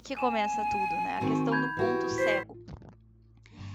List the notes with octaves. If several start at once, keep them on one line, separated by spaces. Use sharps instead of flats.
G#5 D#7 E7
D#3 C4 F#4
B5 G6 G#6
E3 F#4 G4
C5 B6